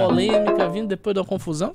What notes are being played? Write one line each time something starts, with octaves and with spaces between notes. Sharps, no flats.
B3 F4
F3 D#5
G#3 F4 E5
D3 F5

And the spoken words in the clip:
polêmica, vindo depois da confusão?